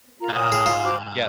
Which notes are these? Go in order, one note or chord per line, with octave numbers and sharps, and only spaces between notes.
F4 A#4 A#5
A#4 C#5 D#6
G#4
F4
F#4 C5 D6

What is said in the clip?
Ah, yeah.